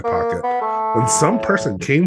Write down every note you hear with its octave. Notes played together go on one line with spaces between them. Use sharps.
A#3
B3
A3
A2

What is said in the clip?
pocket when some person came